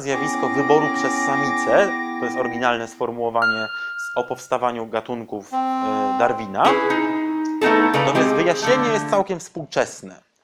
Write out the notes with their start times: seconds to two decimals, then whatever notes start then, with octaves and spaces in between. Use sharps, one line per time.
0.11 B3 C#4 E4 G#4 G5 D6 A#6
3.42 F6
5.52 C4
6.65 C#4 E4 G#4 B4
6.90 D#4
7.61 A3 B3 D#4 E4 A4
7.94 C#3 A4 B4 D5 A#5
8.15 G#3 C4 G4 G#4
8.62 D3 F3 A3